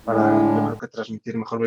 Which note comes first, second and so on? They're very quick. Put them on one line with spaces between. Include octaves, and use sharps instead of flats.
A2 G#3 D3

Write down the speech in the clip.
Para, yo creo que transmitir mejor.